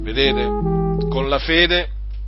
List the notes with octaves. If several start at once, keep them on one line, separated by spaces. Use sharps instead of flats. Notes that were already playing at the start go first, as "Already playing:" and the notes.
Already playing: C#3 A#3 E4
G#3 G#4
E3 G4
G#4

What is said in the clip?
Vedete? Con la fede